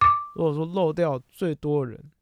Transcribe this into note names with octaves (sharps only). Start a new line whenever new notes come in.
D6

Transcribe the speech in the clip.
如果说漏掉最多人，